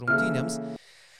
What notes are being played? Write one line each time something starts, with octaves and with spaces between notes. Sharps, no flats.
C#3 E3 A#3 E4 A4 F6